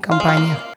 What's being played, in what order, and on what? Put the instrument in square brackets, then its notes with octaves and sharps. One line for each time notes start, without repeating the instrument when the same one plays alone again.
[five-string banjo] F4
G#3
F4
A#3